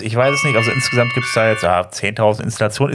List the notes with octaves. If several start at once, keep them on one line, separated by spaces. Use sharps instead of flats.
C#6 D6 C#7 G7
A6 C7 E7 F7
F#6 G6 D7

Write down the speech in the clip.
Ich weiß es nicht. Also insgesamt gibt es da jetzt ah, 10.000 Installationen.